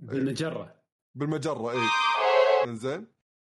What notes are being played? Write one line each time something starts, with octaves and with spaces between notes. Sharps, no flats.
A#5 C6 D6 D#6 G6
G#4 A4 C5 C#5 E5 F#5